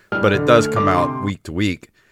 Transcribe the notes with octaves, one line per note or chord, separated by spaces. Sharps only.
G3 F6
D3
A3 F6
D3 D6
C3 C6